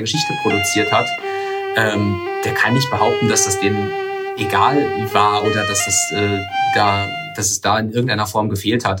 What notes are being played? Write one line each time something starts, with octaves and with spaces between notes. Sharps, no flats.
G#5
F5
G4
F4
G4
B4
G#4
G4
G4
G#4
D#5
F5
G5
F5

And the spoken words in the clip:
Geschichte produziert hat, ähm, der kann nicht behaupten, dass das denen egal war oder dass das äh, da, dass es da in irgendeiner Form gefehlt hat.